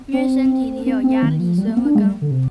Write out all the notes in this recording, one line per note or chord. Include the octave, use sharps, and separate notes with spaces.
C4
C4
C4
D#3
F3
G3
A#3
C4
D4
G#3
G3
D3
C3